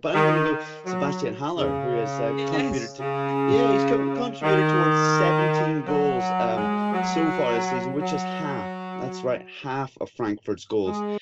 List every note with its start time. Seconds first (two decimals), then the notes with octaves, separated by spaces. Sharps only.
0.14 D#3
0.85 F#3
1.57 C#3
3.00 C#3
4.43 D#3
5.86 F#3
6.57 G#3
6.92 F#3
8.00 F#3
10.85 G#3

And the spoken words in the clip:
But I'm going to go Sebastian Haller, who has uh, yes. contributed to, yeah, he's co- contributed towards 17 goals um, yeah. so far this season, which is half. That's right, half of Frankfurt's goals